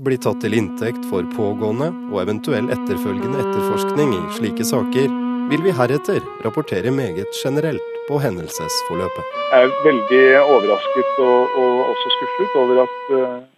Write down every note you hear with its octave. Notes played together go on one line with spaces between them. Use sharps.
B3
B3
G3
G#3
A#3
B3
F4
F#4
G#4
A#4
B4
C5
D5
C#5
D5
C#5
B4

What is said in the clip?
bli tatt til inntekt for pågående og eventuell etterfølgende etterforskning i slike saker, vil vi heretter rapportere meget generelt på hendelsesforløpet. Jeg er veldig overrasket og, og også skuffet over at uh,